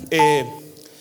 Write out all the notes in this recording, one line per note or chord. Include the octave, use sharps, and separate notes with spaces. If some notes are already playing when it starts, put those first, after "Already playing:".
A5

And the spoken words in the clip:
Eh,